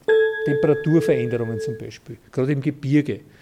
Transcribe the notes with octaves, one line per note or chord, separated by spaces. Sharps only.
A4 G#6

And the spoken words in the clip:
Temperaturveränderungen zum Beispiel, gerade im Gebirge.